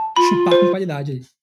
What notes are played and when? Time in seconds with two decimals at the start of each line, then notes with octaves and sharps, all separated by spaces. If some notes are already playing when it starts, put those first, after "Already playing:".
Already playing: A5
0.16 F4 B5
0.52 C5